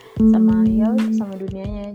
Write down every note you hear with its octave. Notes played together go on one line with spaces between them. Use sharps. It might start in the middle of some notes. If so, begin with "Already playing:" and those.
A3